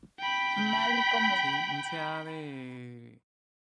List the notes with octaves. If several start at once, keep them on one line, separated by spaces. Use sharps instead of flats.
G5 B5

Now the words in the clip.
Mal como. Sí, un CA de